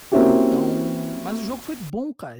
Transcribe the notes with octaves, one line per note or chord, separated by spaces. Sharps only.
A#3 C4 C#4 E4 F#4 G4